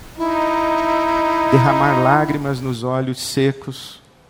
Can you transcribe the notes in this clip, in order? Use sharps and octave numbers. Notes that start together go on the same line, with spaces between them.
D#4 E4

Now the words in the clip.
derramar lágrimas nos olhos secos